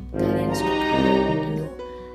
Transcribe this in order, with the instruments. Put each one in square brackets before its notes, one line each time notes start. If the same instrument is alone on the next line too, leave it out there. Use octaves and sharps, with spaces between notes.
[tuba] G#1 [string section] F3
[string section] D#4 G4 A#5
[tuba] C2
D#3